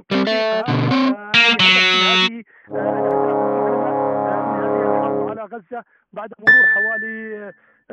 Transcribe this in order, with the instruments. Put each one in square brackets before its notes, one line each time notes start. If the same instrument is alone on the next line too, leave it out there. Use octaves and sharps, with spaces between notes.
[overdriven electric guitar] G3 C4
A4 E5
B2 D3
C4 C#5
[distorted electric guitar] A#3
F#3
[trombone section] G#2 C#3
[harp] A6